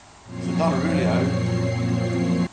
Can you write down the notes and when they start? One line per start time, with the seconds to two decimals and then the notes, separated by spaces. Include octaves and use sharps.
0.24 F#2 A#2 F3 C4 C#5 C7